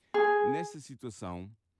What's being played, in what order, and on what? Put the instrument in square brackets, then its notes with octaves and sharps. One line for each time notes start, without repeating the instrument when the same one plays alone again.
[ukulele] G#4